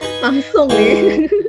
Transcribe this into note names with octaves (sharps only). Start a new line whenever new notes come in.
D#4 B4 G#5
E3 G#3 F#4 F5 G5 G#5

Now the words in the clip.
langsung nih,